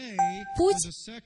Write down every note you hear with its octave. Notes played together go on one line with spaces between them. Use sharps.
G5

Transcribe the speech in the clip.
Путь—